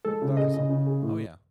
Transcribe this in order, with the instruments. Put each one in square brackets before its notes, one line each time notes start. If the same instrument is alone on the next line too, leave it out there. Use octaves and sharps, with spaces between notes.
[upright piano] G#3 [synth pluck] A4
[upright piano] C#3
[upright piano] G#4 [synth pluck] D#5
[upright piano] C#3 [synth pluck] D#5
[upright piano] C#3
G#4
A2